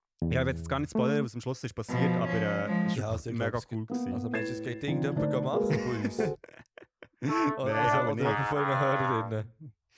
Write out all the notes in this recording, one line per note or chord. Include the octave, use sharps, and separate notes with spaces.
E2
A3
B2 F3
F3 C#4
F3 G#3
A#3 B3
A2 B4 G#6 A6 C7 E7
D3 D#3 F3 C4
D3 A3 D4 D#4 A#4 C5
G#3 A#3 F#4 G#4 A#4 B4
F#4 G#4 A4 C5 F#5
A3
D4
G#2
G2